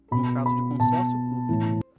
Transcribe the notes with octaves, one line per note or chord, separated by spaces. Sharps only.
B2 B5
B5
B2 A5
A2 E3